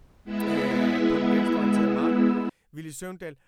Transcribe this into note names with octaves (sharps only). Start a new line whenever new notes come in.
G#3 B3 E4 E5